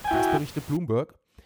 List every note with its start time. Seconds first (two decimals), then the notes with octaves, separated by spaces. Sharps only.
0.04 G#5
0.08 G5
0.11 E4
0.14 F#4